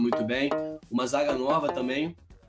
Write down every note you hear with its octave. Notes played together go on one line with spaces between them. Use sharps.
D#3
D#3
E3
E3
F3